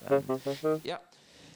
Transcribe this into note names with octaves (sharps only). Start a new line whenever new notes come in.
C#3
C3
C#3
D#3